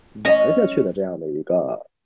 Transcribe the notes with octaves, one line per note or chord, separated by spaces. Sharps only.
C#4 D#5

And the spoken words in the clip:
玩下去的这样的一个